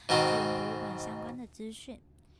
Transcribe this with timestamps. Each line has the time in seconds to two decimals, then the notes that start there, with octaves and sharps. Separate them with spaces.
0.09 G#2 B2 D#3 C4